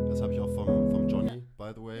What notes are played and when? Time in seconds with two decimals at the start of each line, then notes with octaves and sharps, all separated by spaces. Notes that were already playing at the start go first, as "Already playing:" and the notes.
Already playing: E2 B2 G#3 B4
0.67 C#2 C#3 E3 G#3 B3 C#5